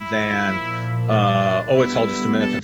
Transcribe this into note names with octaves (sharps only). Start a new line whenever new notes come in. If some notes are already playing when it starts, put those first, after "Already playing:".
Already playing: E4
A#2 F3 A#3
D4
D3 G3 B3 E4
A4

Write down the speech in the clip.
than, uh, oh, it's all just a myth and